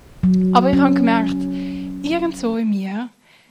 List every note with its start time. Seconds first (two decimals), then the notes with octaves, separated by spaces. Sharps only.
0.23 F#3
0.73 C#4